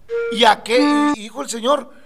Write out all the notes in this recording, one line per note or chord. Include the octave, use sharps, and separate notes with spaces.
A#4
D4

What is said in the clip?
Y a qué, y dijo el Señor,